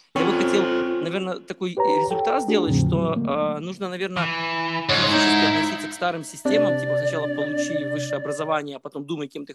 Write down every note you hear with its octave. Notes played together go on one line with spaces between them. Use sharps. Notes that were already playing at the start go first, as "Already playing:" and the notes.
F#3 C4 C#4 F4 A4 C5
G4 B4 C#5 A#5
A4 G5
A3 D4 F#4 G#4
E2 A2 C#3 F3 C4
D3 F#3
A3 A#3
E3
C#2 G#2 C#5
D#4 E4
C3 D4 D5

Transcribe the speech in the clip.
я бы хотел, наверное, такой результат сделать, что э, нужно, наверное, критически относиться к старым системам, типа сначала получи высшее образование, а потом думай, кем ты